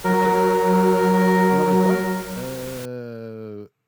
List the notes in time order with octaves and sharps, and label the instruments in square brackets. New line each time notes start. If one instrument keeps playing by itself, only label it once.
[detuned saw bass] F#3 [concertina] A#4